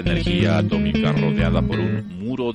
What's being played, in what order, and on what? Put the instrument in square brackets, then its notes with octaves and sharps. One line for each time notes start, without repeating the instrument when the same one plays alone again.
[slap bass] G#1 F3
E3
F3
G#2
D2 G#3
A3
D3
G#3
B1
A2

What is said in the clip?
energía atómica rodeada por un muro